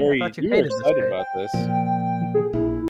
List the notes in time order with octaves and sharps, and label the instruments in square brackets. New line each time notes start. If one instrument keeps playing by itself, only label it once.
[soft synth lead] C5
G5
[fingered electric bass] A#2 F3
[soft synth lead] G#4
[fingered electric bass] A#1 [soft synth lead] E4